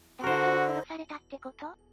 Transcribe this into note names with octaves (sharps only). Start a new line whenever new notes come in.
D3 F#4 A#4 C5